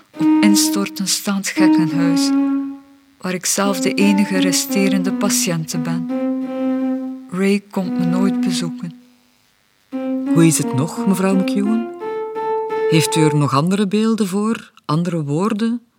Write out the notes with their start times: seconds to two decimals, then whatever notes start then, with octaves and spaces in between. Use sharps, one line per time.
0.16 D#4
1.57 D#4
1.91 C#4
3.65 C4
4.00 D4
4.35 C#4
4.69 C4
5.05 B3
5.74 B3
6.09 C4
6.43 C4
7.84 B3
9.93 C4
10.26 C#4
10.62 A#3
10.97 A#3
11.31 C4
11.66 F4
12.01 A4
12.36 A4
12.70 A4
13.06 A4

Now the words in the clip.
op instorten staand gekkenhuis, waar ik zelf de enige resterende patiënte ben. Ray komt me nooit bezoeken. Hoe is het nog, mevrouw McEwen? Heeft u er nog andere beelden voor, andere woorden,